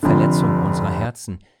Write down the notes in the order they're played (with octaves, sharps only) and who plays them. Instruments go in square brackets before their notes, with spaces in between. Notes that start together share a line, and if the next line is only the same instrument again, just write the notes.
[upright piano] F1 F2 D3